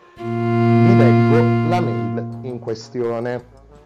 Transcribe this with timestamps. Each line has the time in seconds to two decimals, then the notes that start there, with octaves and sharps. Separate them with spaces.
0.22 A#2 F4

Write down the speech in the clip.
Vi leggo la mail in questione,